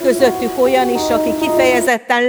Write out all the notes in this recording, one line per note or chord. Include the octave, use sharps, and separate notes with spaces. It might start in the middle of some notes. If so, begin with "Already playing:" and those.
Already playing: E4 F4
F#4
G4
F#4
D#4
D#4
E4
D#4
F4
E4
F4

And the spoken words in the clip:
közöttük olyan is, aki kifejezetten